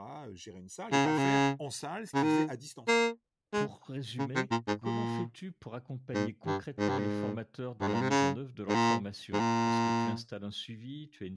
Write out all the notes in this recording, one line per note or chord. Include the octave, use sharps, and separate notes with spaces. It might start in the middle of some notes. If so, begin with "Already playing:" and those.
C#3
D#3
C#3
C#3
D#3
A#3
G#3
C#3
C3
A#2
G#2
A#2
G#2
G2
G#2
G2
G#2
G2
G#2
A#2
C3
C#3
G#2
A#2
G#2
A#2